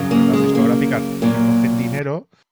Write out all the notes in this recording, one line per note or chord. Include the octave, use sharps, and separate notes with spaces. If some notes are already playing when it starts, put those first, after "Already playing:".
Already playing: F#2 C#3 F#3
A#3
G#3
A#3
A#2 F#3 A#3